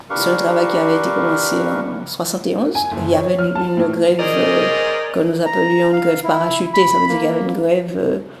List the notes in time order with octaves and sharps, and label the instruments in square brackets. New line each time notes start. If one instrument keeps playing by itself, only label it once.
[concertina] D4 G4 A#4 B4 F5 C#6
[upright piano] G#5
F#1
C#5
F6
A5
A2
[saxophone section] C#4 G#4 A#4 C5 D5 D#5
[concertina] A#5
F5
E4
B5
A#3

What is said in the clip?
C'est un travail qui avait été commencé en 71. Il y avait une, grève euh, que nous appelions une grève parachutée. Ça veut dire qu'il y avait une grève euh,